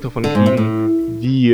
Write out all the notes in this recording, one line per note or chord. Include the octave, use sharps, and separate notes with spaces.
D3
G#2
C3
A2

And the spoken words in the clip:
davon kriegen, wie